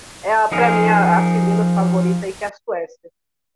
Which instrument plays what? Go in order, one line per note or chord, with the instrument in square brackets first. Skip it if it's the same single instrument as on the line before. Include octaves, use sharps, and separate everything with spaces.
[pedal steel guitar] F3 D#4 G#4 A#4